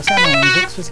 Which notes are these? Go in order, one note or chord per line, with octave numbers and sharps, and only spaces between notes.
G5
B4
C#5
E5
F#4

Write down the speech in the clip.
assim, ah não, é um jogo que se você